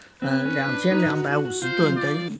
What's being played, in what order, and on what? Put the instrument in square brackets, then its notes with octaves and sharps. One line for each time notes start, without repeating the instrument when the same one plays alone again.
[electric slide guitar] C4 [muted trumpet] B4
[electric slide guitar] C#4
D4
D#4
F#4
F#4
F#4
[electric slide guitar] F4 [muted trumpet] C5
[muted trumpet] D5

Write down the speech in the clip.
嗯两千两百五十吨跟